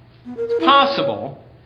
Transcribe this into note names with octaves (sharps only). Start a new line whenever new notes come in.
B3
A#4
A#4
E4
C#5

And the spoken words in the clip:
it's possible